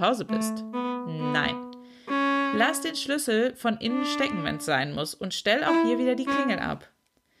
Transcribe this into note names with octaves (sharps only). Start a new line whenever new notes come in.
A3
B3
B3
C#4
D4
E4
C#4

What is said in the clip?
Hause bist. Nein. Lass den Schlüssel von innen stecken, wenn es sein muss, und stell auch hier wieder die Klingel ab.